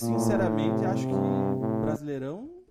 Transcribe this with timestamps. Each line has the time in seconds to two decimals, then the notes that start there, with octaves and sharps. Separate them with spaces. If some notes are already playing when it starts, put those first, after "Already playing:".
Already playing: A#2
0.11 A2
0.61 C3
1.10 G2
1.61 A2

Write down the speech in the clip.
sinceramente, acho que Brasileirão